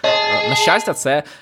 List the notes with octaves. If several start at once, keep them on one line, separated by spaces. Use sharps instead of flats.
G#4 D#5 A5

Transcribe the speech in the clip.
е, на щастя, це,